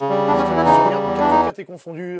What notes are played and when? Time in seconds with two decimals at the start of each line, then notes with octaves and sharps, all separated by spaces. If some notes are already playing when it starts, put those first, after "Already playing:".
Already playing: C#3
0.10 G3
0.28 E2 D4
0.37 C#4
0.47 E3
0.57 E4
0.65 C#3 D#4
0.84 G3
1.04 E2
1.19 E3 D4
1.31 D#4